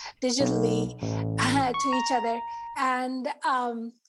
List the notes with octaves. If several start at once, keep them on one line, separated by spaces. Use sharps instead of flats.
B1
A1
C#6
A#5